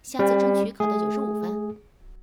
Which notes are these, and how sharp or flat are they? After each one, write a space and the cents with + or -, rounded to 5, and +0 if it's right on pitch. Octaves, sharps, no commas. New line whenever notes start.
G3 +25 C#4 -45
A3 -40 G#4 +0